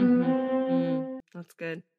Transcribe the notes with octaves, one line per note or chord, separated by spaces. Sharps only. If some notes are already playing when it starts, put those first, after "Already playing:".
Already playing: B3
C4